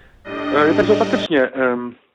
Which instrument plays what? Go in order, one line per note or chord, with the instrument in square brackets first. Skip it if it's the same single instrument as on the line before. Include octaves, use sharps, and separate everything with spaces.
[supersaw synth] A2 G3 D4 D#5